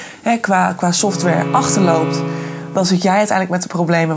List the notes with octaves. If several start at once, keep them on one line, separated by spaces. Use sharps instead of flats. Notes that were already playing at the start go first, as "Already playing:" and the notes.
C#3 E3